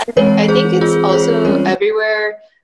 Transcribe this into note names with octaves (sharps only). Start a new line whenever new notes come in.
E3 G#3 C4 A#4 C#5
G#4 C5
F4 G#4
C#5
G#4 C5
G3 C#4 A#4 C#5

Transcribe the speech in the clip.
I, th- I think it's also everywhere.